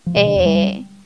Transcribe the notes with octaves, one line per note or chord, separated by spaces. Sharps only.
F3
B2
D3
E2
G3